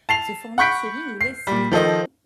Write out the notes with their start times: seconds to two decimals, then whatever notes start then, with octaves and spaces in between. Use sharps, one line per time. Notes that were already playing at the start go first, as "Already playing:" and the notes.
0.09 A5 C7 F7
0.58 F#5 B5 C#6 G6 B6 D7
1.21 C7
1.47 A#2 G3
1.71 D#3 F3 A4 D#5